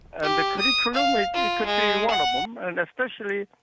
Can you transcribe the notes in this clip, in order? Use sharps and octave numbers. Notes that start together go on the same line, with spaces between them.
G4
D#6
F5
F4
G#3
F#5